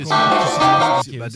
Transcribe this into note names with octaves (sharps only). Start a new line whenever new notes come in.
G3 A3 F#4 G4 A4
F3 A3 F#4
D5
D#4 G4 B4 F5 G5
E4 C#5 F5 G5 A#5